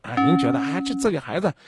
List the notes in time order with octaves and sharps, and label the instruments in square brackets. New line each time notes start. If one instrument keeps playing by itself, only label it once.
[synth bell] C#4